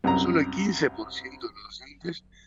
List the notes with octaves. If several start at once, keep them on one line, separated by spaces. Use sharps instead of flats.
C2 F#2 A#5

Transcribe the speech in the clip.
Solo el 15% de los docentes